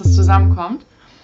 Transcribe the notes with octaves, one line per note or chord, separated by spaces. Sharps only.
F2